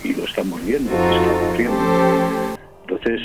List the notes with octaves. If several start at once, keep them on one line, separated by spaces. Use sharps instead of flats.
F2 D#4 F4 F#4 A4 C5
F3 A3 C#4 G4 A4 C5